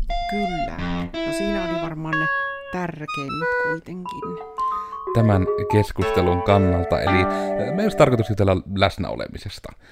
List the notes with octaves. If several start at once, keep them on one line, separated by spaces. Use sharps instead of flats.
F5
F2
E4
C#5
D#6
E6
B4
B5
A4
F#5
C6
D#6
C#6
F#4
D#5
G#4
G#4
A5
A3 A4 C#5 G5 B5
A4 D5 E5 F#5
G3 D4 G4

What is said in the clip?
Kyllä. No siinä oli varmaan ne tärkeimmät kuitenkin. Tämän keskustelun kannalta, eli me olisi tarkoitus jutella läsnäolemisesta.